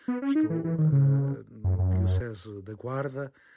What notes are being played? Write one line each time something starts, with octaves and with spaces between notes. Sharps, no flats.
B3
C#4
D#4
E3
E3
D#3
C#3
F#2
F#2